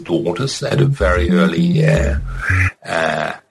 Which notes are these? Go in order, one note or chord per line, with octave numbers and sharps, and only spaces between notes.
C#3
C2
D2
F#3
F3
D#3
C#2
F1
F#2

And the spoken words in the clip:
daughters at a very early uh, uh,